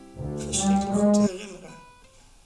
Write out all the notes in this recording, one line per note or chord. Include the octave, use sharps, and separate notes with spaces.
D2
G3
G#3